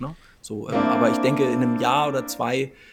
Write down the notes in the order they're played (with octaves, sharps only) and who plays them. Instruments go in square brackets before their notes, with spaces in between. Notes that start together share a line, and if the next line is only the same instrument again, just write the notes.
[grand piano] A#3 C4 D4 E4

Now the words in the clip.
Ne? So, ähm, Aber ich denke, in einem Jahr oder zwei